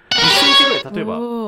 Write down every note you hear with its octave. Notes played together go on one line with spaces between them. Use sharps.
F#5
A#4
B4
G4
C#5